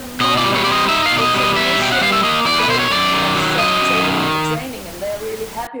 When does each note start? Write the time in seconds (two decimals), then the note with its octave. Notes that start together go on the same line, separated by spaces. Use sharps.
0.20 B2 D#5
0.37 D5
0.44 G3
0.55 C#5
0.64 C4 D5
0.72 D#5
0.88 D#4 E5
1.06 F5
1.11 B2
1.18 D5
1.22 D#5
1.34 G3 D#5
1.55 E2 E5
1.79 B2 G5
1.92 F#5
2.01 G3 F5
2.12 E5
2.23 A#3 D#5
2.45 E2 D5
2.59 B4
2.68 B2 C5
2.80 C#5
2.90 F#2 D5
3.13 D#3
3.35 F#3
3.58 F#2 D#5
3.81 F#2
4.03 D#3